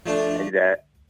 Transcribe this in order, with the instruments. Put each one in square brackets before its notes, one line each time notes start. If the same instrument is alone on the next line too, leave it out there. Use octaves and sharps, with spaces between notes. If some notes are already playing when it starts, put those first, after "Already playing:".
[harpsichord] F3 A3 D4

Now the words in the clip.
egyre